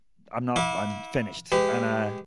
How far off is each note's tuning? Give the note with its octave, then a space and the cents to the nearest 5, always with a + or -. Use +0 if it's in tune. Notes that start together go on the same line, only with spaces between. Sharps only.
E4 -25 F5 +45 D6 +0
G#3 +0 G4 +0 B4 +35